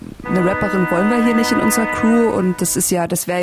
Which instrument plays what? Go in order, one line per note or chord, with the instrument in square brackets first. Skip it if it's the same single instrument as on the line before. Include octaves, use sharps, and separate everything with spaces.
[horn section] B3 D#4